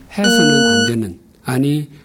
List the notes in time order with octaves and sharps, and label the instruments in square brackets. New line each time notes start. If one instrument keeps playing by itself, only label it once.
[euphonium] A#3 [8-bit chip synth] F#6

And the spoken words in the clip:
해서는 안 되는, 아니,